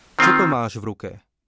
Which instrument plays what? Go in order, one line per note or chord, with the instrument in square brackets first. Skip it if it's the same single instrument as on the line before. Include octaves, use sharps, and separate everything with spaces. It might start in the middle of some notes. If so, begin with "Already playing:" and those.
[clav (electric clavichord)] D#3 C4 F4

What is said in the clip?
čo to máš v ruke?